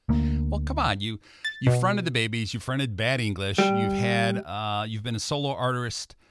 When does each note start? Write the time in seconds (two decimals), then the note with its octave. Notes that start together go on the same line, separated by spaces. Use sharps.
0.09 D2 A#3
1.45 A6
1.67 B2
3.58 G3